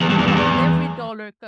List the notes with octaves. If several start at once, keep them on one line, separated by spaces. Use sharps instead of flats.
E2
G2
E2
G2
E2